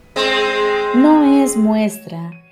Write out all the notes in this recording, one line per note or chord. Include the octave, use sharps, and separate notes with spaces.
G#3 C4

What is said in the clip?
No es muestra